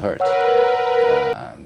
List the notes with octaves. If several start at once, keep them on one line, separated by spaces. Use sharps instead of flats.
A#4 B4 C#5 F#5 E6